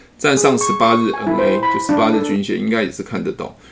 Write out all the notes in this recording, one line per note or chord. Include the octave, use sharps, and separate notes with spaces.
G#4
C#6
C#6
G#5
E4
C5
B5
D4
A4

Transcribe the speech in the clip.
站上十八日 NA 就十八日均线应该也是看得懂。